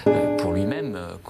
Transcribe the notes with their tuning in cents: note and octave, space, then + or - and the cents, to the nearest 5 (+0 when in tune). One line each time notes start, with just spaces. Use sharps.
D4 +10 G#4 +0